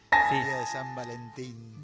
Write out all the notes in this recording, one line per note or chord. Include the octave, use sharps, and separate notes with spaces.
G#5 A5 A#6